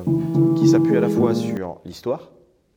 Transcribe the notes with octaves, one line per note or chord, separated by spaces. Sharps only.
E3
E3
E3
G#3
A#2